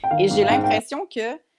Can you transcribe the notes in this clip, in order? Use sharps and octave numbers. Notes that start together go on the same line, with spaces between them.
G5
D#3 F5
G#2
F5
G#2 G5
G5